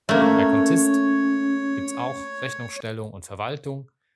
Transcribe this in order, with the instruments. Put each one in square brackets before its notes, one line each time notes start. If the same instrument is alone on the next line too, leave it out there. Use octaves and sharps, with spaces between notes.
[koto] A3 A#3 [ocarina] C#4 [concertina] C#5